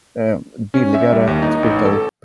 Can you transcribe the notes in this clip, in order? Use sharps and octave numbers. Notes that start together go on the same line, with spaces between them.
C#4
E5
G3
D#2
D#4
A1
A4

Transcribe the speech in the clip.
eh, billigare att skjuta upp.